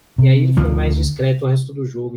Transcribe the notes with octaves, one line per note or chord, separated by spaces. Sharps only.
C3
D2 F3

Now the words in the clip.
E aí ele foi mais discreto o resto do jogo.